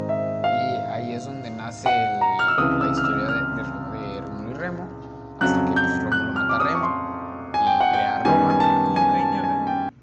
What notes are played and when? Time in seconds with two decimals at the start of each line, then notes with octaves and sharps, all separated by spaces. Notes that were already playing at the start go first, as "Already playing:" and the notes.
Already playing: G#2 D#3 G#3 C4 D#4 D#5
0.09 E5
0.44 F5
1.86 F#5
2.21 A#5
2.39 F6
2.48 E6
2.58 C#2 C3 E3 D#6
2.81 E6
2.97 F6
3.04 E6
3.28 F6
5.41 F2 C#3 F#3 F#6
5.76 G6
6.12 F#6
6.36 F6
6.49 D6
6.60 D#6
6.75 C#6
6.83 C6
7.54 G#5
7.67 G5
7.81 F#5
7.94 G5
8.25 F#2 D#3 G3 B3 G#5
8.50 G#5
8.60 A5
8.96 G#5
9.20 A5
9.44 G#5
9.67 G5